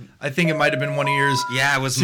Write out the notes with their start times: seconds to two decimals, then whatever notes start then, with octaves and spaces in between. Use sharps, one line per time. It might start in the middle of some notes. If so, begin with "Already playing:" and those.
0.45 D#5
1.05 B5
1.38 F6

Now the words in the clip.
I think it might have been one of yours. Yeah, it was too.